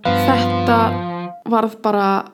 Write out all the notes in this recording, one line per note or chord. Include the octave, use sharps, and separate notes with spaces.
G2 F3 B3 B4 F5